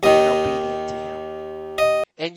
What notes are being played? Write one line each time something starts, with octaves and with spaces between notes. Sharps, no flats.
D#2 D#3 D#5
D#5